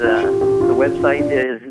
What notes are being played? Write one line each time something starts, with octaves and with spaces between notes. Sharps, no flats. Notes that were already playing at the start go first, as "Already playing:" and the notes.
F4
G4
G4
F4
F4
F4
D4